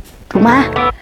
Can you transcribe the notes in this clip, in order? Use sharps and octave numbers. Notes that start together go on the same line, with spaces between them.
B2 A3
D#2 G#6 A#6
B3 D6 E6 D7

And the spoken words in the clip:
ถูกไหม